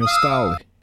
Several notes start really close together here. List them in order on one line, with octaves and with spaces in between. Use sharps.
D#6 F5 E6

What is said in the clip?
усталы.